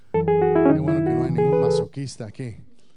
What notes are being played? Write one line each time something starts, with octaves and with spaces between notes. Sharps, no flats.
F#2 E3 A4
G#4
F#4
E4
C#4
F#2 D#3 D#4
E4
F#4
D#2 C#3 E3
G#4
B4
A4